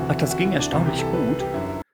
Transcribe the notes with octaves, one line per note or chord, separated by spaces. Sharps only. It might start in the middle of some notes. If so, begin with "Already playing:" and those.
Already playing: D2 C3 E3 F#4
E4
F#4
E4
D4
C2 C3 E3 E4
G4
A4
B4
G4
F#2 D3 E4